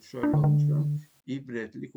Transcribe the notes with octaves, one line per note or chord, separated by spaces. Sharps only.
D4
D3
D3